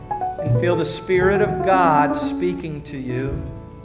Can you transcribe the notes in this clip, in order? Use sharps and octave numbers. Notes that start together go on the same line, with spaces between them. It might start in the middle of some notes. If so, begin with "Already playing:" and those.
G#5
F#5
D5
B4
A4
G#4
F#4
F#4
F4
C#4
C#4
C#4
D4
C#4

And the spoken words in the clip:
and feel the Spirit of God speaking to you.